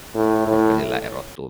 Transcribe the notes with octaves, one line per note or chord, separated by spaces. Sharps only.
A2
A2